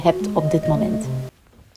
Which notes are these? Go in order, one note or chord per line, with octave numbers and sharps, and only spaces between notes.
F#4
G#3
D#5
D#5
A3
C3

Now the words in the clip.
hebt op dit moment